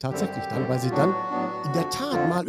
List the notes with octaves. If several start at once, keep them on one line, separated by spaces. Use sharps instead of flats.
F#2 D3 G3 C4 G4
F#2 D3 G3 C4
F4
A2 F#3 B3 D4 F#4
A2 F#3 B3 D4
F2 D3 F3
F2 D3 F3 F4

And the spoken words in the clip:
tatsächlich dann, weil sie dann in der Tat mal